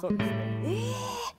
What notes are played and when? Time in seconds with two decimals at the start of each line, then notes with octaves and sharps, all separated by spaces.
0.10 G#3
0.19 A2 G3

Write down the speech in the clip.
そうですね。えー、